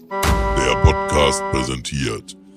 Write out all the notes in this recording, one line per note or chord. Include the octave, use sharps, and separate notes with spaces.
G3 B5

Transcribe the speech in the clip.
Der Podcast präsentiert.